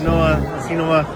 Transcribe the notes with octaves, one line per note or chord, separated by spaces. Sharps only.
C#2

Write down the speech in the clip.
No, así nomás.